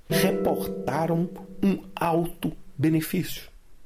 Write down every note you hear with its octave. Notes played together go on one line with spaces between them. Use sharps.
D#3 F#3 G3 F4 B4 E5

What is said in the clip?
reportaram um alto benefício.